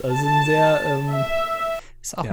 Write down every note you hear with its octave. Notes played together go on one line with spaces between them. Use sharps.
A5
E5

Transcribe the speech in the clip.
Also sind sehr, ähm, Ist auch ja.